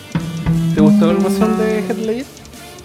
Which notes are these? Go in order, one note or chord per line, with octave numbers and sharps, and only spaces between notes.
E3
E3
G#3
G3
F#3